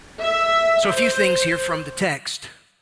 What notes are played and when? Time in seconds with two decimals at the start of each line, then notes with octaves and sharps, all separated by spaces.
0.21 E5
0.87 C5